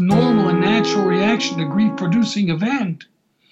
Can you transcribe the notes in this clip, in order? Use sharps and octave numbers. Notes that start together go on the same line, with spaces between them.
E3 C4 G#4 A#4
C#4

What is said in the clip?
normal and natural reaction to grief producing event,